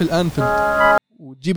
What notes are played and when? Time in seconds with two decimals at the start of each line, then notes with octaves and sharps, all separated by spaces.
0.38 G#3 C#4 G#4
0.80 B5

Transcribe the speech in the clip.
الأنفيلد وتجيب